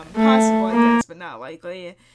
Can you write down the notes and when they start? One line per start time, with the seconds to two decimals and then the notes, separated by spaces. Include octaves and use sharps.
0.16 A3
0.71 A#3